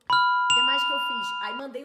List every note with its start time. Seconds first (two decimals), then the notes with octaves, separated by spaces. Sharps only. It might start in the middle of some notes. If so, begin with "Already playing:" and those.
0.10 B5 F6
0.50 F7